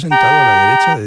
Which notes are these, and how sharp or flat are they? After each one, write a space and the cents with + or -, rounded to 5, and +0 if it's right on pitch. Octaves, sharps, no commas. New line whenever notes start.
G4 +25 G5 -30 A#5 +0